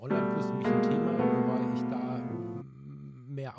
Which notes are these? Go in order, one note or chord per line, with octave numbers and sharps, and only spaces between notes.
B2 G3 A3
B2 G#3 A#3
B2 A3 B3
B2
A2 F3